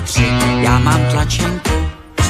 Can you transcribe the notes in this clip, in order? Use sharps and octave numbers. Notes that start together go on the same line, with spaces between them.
B2